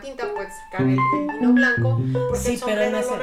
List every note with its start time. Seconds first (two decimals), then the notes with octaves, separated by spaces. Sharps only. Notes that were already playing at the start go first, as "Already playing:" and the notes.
0.23 G#4
0.36 A5
0.79 C3
0.98 C6
1.13 D4
1.29 A5
1.41 B3
1.57 G#6
1.77 A#2
1.98 C3
2.15 B4
2.30 C2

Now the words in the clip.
tinta puede sacar el, el vino blanco, porque el Sí, pero en, sombrero ese, lo